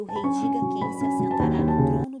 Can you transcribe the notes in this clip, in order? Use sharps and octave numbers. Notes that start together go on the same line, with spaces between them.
A5
B5
C#4 C#6
C#4
F#3
F#3 B5
C#4
F#3
A5
D#2 B5
D#2
A5
C#3